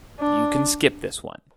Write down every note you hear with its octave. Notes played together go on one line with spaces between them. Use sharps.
D4